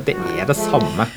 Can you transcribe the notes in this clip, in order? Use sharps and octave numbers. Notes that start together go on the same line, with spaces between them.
G1 F#4
F3 G#3 A3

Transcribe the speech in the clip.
Det er det samme.